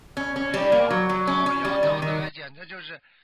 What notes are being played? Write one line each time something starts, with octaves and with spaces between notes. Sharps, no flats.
C#4
C#4
G3
A#3
F#3
F#3
C#4
C#4
G3
D#3
D#3